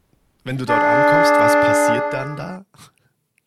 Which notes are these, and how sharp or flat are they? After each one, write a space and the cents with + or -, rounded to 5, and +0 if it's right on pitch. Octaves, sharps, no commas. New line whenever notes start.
D4 +0 G#4 +10